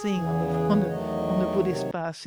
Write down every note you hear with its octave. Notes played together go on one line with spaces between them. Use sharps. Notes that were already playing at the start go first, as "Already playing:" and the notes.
Already playing: G#4
E2 C#3 E3
G#4
C#5
E2 D#3 F#3 A3 D#5
C3 D#3 F#3 C#5